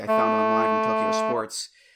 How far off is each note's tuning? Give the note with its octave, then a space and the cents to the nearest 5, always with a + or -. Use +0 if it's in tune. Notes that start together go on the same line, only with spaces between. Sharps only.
A3 -5